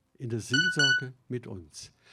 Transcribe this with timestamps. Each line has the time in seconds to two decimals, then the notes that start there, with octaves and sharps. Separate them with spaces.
0.54 F#6
0.79 F#6